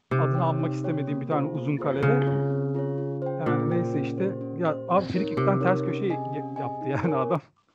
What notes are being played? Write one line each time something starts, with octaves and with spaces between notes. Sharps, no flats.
C3 D#4
G4 C#5 G5
D#4
G4 C#5 G5
A#3
F4 G#4 C5
A#3
F4 G#4 C5
C#3 C4
F4 G#4 C#5
C4
F4 G#4 C#5
F4
C5 G5
A#2 F4
C5 G5
C#4
G4 C5
C#4
G4 C5
C4
D#4 A#4 C#5
C3 C4
D#4 A#4 C#5
C#4
G#4 D#5 G#5
C#4
G#4 D#5 G#5
D#4
A#4 C#5 G#5